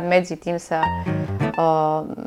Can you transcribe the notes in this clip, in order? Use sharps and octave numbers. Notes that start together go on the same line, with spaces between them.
F2 A#5
G#2 D#3 F#3
C2 G2
C#2 D3 E3 G#3 A3 B3
A5